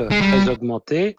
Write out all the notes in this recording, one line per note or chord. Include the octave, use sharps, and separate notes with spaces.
G#3
G3